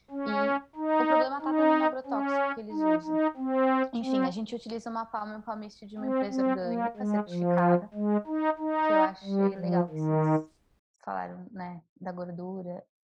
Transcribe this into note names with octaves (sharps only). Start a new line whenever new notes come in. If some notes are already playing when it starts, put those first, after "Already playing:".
C#4
D#4
D#4
C#4
D#4
D#4
C4
C4
C4
C4
A#3
G#3
F3
G#3
D#4
D#4
G3
F3
D#3